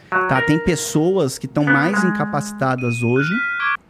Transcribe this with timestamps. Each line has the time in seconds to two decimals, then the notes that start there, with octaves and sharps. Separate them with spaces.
0.12 F#3
0.36 A#4
1.67 B3
1.94 G#3
2.78 D#7
3.16 F6 F#6
3.32 F6 B6
3.59 C#6 D6 G#6 D7 G7